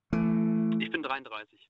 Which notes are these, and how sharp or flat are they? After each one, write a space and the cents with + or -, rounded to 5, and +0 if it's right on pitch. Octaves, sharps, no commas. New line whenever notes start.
E3 +25 A3 +0